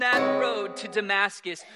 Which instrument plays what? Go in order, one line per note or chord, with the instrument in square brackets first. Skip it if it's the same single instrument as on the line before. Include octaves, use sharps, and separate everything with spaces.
[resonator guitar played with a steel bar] G#3 B3 C4 [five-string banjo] C#5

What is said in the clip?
that road to Damascus,